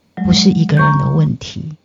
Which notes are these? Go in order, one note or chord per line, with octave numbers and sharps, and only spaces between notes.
F#3 G#3
A#5 C#6 G6